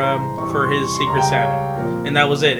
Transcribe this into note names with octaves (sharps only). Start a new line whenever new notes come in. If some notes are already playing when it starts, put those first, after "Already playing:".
Already playing: G2 E3 G#3 C5 A#5
E2 C3 E3 G3 C#6
C#6
C6
C#6
C6
C#2 C#3 G3 A#5
G5
F5
C#5
A#2 F3 C4 A#4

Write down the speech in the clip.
um for his Secret Santa. And that was it.